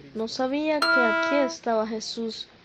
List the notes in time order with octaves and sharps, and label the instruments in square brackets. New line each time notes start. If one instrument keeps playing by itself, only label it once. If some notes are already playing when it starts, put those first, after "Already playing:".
[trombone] E4 [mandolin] F6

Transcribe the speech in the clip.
No sabía que aquí estaba Jesús.